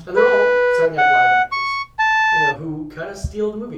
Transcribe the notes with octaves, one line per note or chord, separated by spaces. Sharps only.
B4
F#5
C#6
A5